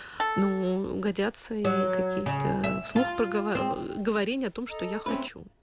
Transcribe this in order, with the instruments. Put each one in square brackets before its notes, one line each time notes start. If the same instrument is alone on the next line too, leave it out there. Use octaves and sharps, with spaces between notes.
[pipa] A4
[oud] F#3
C#3
E5
F4
C4
[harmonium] A4 D#5 A#5
[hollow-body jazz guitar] C4 C#4 B4 [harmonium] E5